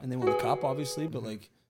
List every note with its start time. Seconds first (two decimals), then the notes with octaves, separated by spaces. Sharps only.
0.22 F#4
0.27 G#4 B4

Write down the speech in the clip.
and they won the cup, obviously. But like,